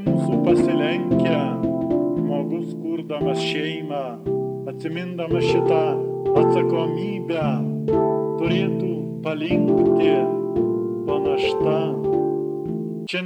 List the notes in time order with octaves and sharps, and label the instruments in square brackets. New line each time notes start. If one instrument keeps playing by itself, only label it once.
[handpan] D3 F3 A3 C4 E4
A#3 D4
F4
C4 E4
C3 F3 A3 C4 E4
C4 E4
E4
D4 F4
E3 A3
E3 A#3 E4 G4
C3 G3 A#3 E4 G4
C3 E3 A#3 F4 A4
A4
G4 A#4
G4 A#4
G4
C3 F3 A#3 F4 A4
D3 A3
A4
E4 G4
C3 E3 A3
C3 F3 A3 D4 F4
E4 G4
F4
E4 G4
E4 G4
A#2 G3 A#3 F4 A4
G4 A#4
G4 A#4
A4 C5
D3 A3 E4 G4
G4
D4 F4
E3 A3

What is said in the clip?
mūsų pasilenkia, žmogus kurdamas šeimą, atsimindamas šitą atsakomybę, turėtų palinkti panaštą. Čia